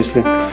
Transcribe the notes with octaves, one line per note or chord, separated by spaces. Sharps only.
D4